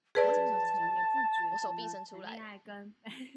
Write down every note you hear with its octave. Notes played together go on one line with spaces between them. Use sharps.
G#4 B4 D5 A5